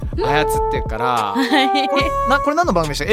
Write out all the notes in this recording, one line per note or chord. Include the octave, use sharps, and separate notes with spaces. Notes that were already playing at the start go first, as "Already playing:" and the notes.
A4
A#4
G4
C#5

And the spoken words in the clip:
操ってるから。はい。これなこれ何の番組でした？